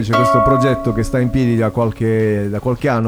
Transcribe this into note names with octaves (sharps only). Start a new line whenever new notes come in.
C#4 E5 C#6 F6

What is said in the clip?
C'è questo progetto che sta in piedi da qualche, da qualche anno.